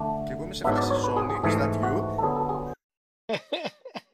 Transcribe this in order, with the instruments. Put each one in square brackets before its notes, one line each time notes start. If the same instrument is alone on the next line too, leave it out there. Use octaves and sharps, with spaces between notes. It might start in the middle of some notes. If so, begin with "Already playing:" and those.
Already playing: [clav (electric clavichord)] D3 A3 D4
G#2 F#3 B3 D4 E5
D5
C#5
B4
G#4
G#4
G#2 E3 A3 G#4
F#4
A4
D3 F#3 B3 G#4
A4
G#4